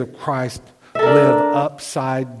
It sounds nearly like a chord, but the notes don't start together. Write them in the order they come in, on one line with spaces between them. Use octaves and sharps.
E5 A4 A#4 D4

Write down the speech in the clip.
of Christ live upside